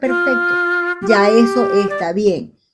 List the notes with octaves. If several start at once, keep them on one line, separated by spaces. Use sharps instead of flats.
F4
G4
F4
G4
D5